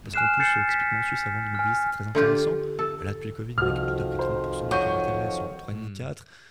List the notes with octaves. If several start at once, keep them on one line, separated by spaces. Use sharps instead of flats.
G#5 F6 F#6 C7 E7
G6 A6 C7 C#7
B6
G#5 F6
D3 F4 G4
A4
C2 F2 D#3 F3 F#4 F6
C5
F#3 C#6 G6 D#7